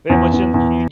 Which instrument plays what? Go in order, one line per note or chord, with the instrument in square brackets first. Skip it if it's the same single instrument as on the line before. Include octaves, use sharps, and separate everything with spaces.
[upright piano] E2
E2
E2